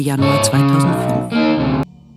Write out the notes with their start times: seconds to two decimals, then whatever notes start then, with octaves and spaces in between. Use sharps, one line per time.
0.19 G#2 C#5
0.53 C#3
0.83 B1
1.32 A#3 D#4
1.57 D2 C3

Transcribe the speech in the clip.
Januar 2005.